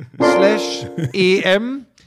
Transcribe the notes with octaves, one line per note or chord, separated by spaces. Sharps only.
C#4 F4 A4 A#4 D5 C6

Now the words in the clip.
slash em